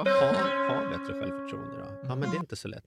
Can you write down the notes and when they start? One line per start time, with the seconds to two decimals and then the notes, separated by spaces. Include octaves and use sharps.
0.05 C4 C#5
0.36 C4
0.44 C#4
2.24 F4